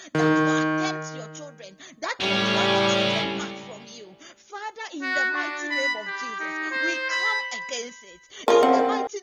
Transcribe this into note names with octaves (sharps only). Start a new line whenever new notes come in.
D#3
C#2 A2 G3 C#4
F#4
D4
B5
G4
D#4
C5
B5
C#3 F3 A#4
C4 F#5